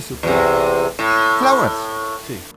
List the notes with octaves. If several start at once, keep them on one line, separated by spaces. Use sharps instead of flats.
E2 C3
A2